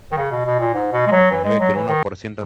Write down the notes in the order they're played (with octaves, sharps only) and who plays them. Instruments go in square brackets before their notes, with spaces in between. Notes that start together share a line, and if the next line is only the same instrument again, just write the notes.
[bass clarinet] D#3
C#3
B2
B2
A#2
G#2
B2
G#3
F#3
E3
G#3
F#3
E3
D#3